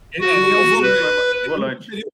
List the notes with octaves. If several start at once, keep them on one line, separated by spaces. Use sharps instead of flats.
F#4
B4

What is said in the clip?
Ele, ele é o volante. volante.